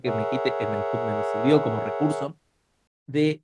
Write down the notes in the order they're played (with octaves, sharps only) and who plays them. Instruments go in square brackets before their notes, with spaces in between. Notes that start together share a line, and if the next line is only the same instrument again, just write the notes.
[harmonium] G#4 A#4 C#5 E5 F#5